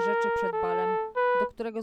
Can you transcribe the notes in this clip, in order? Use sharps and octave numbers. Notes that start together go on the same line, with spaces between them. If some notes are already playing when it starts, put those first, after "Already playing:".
Already playing: A#4
A4
B4